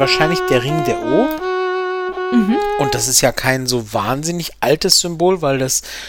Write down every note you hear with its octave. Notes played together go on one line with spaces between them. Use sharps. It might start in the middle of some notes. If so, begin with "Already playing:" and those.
Already playing: F#4
F4
D#4
F#4
F#4
G#4